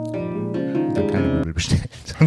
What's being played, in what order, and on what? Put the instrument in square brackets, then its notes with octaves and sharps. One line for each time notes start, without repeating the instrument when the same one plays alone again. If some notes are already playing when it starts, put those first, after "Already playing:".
Already playing: [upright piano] A#2 D#4
[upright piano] F3 [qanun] G3
[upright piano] G#3
[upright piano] C#3 [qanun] F3
[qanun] D#3 [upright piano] F4
[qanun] G3 [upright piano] G#3
[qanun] C3 [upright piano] C#4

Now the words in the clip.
äh, dann keine Möbel bestellt.